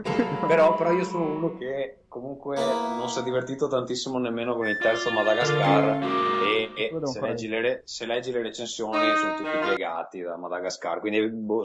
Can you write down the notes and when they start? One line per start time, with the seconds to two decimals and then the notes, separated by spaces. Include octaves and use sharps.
0.05 F#3 G#3 A#3 A4 B5
2.57 A#3 B3 E4
4.62 A6
4.82 F4 D5
5.41 D3 A#4 F5
5.63 C#4 A4 F5 C6 C#6
6.03 G#2 A#3 F#4 D6
8.92 D#4
9.44 D#3
9.61 F4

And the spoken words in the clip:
però, però io sono uno che comunque non si è divertito tantissimo nemmeno con il terzo Madagascar e, se, leggi le, se leggi le recensioni sono tutti piegati da Madagascar, quindi boh,